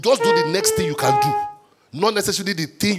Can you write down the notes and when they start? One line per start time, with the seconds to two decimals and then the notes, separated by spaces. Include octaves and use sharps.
0.20 A#4
0.61 A4
1.00 G#4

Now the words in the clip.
just do the next thing you can do, not necessarily the thing